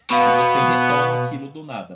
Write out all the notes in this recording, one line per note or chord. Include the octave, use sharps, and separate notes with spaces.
B2 B3 F5 B5